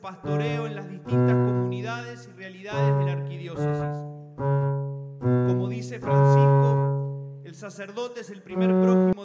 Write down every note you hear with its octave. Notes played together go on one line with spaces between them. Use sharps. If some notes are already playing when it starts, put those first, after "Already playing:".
D3
B2
C#3
D3
C#3
B2
C#3
F#3